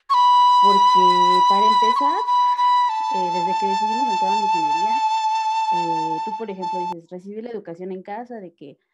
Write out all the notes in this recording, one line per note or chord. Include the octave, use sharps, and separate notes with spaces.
C#6
B5
C#6
B5
B5
B5
A5
A5